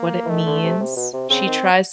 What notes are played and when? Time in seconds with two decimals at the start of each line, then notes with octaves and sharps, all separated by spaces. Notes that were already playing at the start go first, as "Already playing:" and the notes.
Already playing: A#3
0.25 E3
0.29 D#3 A3
0.46 D3
0.63 C3
0.80 C3
0.96 B2
1.13 C3
1.30 C#3 C4
1.46 D#3